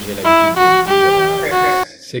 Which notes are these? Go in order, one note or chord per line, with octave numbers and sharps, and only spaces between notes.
E4
F#4
G4
F#4